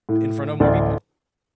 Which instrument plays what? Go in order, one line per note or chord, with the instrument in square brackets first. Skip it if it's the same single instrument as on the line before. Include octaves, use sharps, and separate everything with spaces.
[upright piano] A2
A1 D2 D5